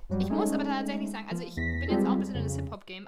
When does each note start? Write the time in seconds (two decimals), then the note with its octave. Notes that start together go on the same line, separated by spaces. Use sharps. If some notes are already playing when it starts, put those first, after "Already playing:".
0.09 F#2 F#3 G3
0.30 G#3 A3 C#4 D#4
1.31 F3
1.57 E2 A#6 B6
1.88 G3 G#3 C4 F4 G#4 A4
2.34 F2 C#3